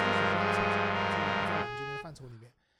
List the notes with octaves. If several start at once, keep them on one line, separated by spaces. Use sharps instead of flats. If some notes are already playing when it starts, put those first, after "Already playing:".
Already playing: G2 F3 G#3 A#4
G#4
A#4
G#4